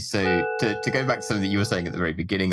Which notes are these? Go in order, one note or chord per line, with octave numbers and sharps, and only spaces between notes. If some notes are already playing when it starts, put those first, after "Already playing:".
A4 B4 F#5 G#5 F#6 E7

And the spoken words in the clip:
So to, to go back to something that you were saying at the very beginning